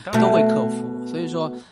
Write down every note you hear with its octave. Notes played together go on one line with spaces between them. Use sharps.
B2 A3